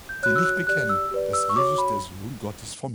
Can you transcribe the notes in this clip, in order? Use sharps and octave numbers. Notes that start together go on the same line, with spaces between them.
G6
F#4 C#5 F#6
E6
F#6
G4 D5 F#6
E6
G4 B4 D5
E6
C#6
F#4 C#5 D6
B5